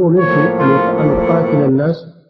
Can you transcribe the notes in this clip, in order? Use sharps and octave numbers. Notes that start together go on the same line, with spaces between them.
A2 F3 A#3 C#5
F4